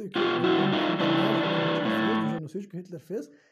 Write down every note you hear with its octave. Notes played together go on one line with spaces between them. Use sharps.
B2 F4 G4
E4 F#4
G3
D#4 F4
C#3 D4 E4
E3 G3
A2